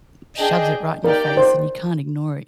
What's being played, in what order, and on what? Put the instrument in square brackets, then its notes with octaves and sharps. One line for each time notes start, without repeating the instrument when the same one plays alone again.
[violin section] D4 G#4 D#5 G5
[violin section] D#4 G4 D5 G5 [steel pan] A#4
[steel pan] C5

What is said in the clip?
shoves it right in your face, and you can't ignore it.